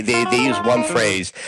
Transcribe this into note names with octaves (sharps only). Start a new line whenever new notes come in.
F4
F#4
A4
D#4
F4
F4
D#4
F3
D#3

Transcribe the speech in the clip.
they, they use one phrase,